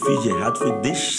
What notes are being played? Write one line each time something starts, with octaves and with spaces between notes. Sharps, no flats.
E4 G#4 C#5 C#6
B5
C#6
D6
C#4 E4 A4 C#5 C#6
F#5
F#5